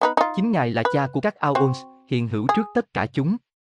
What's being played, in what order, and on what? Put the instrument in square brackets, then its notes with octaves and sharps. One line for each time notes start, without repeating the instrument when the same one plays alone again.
[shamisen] B3 D#4 B4
D#4 F4
B4
C4 F#4
G#4